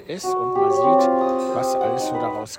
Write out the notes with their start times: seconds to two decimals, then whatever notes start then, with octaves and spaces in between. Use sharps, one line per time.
0.24 F#4
0.55 G4
0.70 C#5
0.84 C4
0.98 F4
1.21 D#6
1.49 C5
1.81 F#5
1.99 D#4
2.15 B4